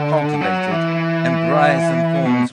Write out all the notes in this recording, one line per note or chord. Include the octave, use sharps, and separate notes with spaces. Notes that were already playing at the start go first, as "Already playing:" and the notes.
Already playing: D3
F#3
E3
B2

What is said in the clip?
cultivated, and briars and thorns